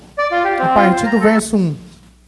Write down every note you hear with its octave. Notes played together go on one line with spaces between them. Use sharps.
D5
F4
G4
C4
F4
C5
A#5
A4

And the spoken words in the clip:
a partir do verso 1.